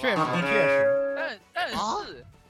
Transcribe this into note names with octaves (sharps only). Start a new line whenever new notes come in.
D#3
B2
F3
C#3